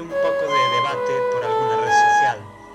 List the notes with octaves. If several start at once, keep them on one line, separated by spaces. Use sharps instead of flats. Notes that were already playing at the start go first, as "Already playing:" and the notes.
C#5
C6
B4
A4
G#5